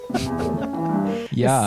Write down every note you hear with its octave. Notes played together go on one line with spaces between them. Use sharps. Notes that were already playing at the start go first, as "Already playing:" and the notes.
Already playing: B4
C3
E2
A3
C#4
E3
G2
A#3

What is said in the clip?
ja.